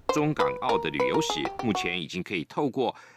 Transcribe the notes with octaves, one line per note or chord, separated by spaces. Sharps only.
C5
B4
A#4
B4
A#4
G#4
G4
G4
F#4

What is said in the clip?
中港澳的旅游史，目前已经可以透过